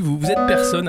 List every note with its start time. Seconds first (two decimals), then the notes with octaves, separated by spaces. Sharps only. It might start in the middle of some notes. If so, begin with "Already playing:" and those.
0.24 G#3 C#5 D5 F#5
0.36 B3 F#5 D#6
0.48 B4 C#5 D#6